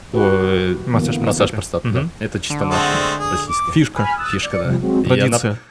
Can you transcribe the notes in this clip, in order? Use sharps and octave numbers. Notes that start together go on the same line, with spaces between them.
F#4 G4 B4
D3 E3 A#3 B3
D3
G#3 A3 C4
G#4
D6
G#5 B5 F6
D#6 E6 F#6 A6
D5 C#7
C3 F3 G3
F#3 G#3 C4 F#4